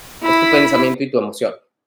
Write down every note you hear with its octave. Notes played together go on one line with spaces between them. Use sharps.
E4 B5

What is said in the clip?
es tu pensamiento y tu emoción,